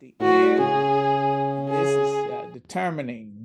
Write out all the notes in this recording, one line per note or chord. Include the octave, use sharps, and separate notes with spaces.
A2 F#4
C#3 G#4
G#4